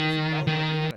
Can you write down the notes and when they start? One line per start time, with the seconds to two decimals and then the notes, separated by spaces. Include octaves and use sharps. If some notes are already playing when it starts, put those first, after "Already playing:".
Already playing: D#3
0.47 D#3